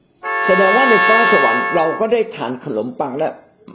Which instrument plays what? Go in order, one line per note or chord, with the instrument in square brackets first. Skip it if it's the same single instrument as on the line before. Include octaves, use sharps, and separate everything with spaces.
[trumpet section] F4 G4 A4 C#5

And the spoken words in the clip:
แสดงว่าในฟ้าสวรรค์เราก็ได้ทานขนมปังและ